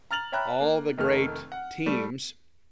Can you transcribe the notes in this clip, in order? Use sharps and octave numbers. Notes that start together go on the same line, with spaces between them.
A#5 F6 A6 F7 F#7
C#5 E5 G5 A#5 B5 F#6
A#3
F1 D#3 A3 F6
F#5
G3 A3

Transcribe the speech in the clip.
all the great teams